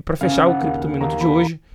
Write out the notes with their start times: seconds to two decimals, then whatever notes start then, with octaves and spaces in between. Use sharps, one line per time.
0.21 C#3 F5
0.48 F#5
0.61 D#2
1.01 D#2 A#5
1.21 B5